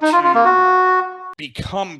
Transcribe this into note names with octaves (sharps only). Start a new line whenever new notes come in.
D#4
F4
F4
A#3
F#4